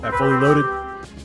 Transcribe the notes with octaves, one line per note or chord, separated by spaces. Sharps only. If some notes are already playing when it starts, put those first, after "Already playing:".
C4
B4
G4
C4
G4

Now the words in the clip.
That fully loaded.